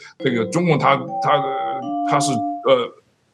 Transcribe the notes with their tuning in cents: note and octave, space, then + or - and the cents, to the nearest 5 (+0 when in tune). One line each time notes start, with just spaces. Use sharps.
F#3 +0 E4 +0 C5 -25
C#5 +35 G5 +0
D4 +0 F5 +0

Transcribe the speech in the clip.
这个中共他他他是呃